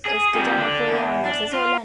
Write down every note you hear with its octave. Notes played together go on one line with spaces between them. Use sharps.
G#4
F2 G3
D3 D4
E2
D4
F4